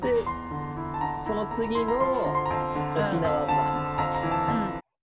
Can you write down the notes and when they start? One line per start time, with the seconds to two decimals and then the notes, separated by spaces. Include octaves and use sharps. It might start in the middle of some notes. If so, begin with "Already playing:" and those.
0.02 E2 A#5
0.26 E2 C6
0.51 D3
0.77 E4
0.94 A5
1.01 D3 A#5
1.26 E4 A#5
1.51 A3 A#5
1.64 A#5
1.75 E4 C6
1.88 A#5
2.00 F3 C6
2.25 D3 A#5
2.35 C6
2.46 F2 A#5
2.75 D3
2.99 F2
3.24 F2
3.48 D3 A5
3.74 D3
3.98 F2 A#5
4.15 A#5
4.23 E3
4.31 A5
4.48 F2